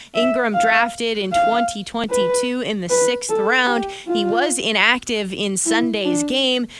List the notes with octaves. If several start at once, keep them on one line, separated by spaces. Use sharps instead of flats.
E5
F5
F5
B4
B4
A4
G4
F4
E4
D4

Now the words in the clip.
Ingram drafted in 2022 in the sixth round. He was inactive in Sunday's game.